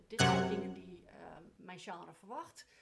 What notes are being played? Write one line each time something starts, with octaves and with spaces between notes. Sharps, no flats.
F#2 C3 F#5 F#6 G#6